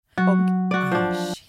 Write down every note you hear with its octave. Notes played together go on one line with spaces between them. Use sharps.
F#3 F#4
F#4 D5
F3 D4